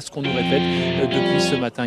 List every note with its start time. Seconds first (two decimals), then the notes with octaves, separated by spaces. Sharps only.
0.25 B1 F2 F4 G5
0.76 C3
1.12 F2 G3 C#4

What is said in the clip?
ce qu'on nous répète euh, depuis ce matin